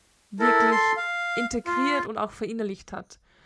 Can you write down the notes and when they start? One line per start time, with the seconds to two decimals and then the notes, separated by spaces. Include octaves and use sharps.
0.40 E4 A4 A#4
0.71 A4 C6
0.97 F5
1.66 F4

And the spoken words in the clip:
wirklich integriert und auch verinnerlicht hat.